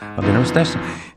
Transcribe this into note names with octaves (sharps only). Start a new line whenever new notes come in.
G#2
F2 C#3 E3 B3 D#4 F4